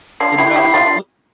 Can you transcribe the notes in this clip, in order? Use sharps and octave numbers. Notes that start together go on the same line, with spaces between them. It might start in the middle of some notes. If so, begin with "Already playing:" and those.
D4 F4 C7
E4 G4 C7
E4 G4 B6
D4 F4 A6